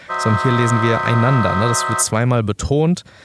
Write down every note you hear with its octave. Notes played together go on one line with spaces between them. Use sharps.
F#3 C5 D#5 E5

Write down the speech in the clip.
sondern hier lesen wir einander. Ne? Das wird zweimal betont,